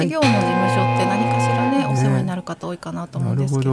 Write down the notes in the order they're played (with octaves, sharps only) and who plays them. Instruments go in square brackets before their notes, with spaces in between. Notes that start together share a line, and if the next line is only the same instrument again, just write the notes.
[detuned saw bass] A#2 [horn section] B3 C5 [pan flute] G#5